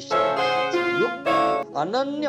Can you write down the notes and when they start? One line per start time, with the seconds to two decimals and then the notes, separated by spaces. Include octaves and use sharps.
0.10 F3 A3 C#4 A4 C5 E5
0.37 G#4 C5 F#5
0.73 F4
1.26 D3 F3 A3 E4 C#5 F5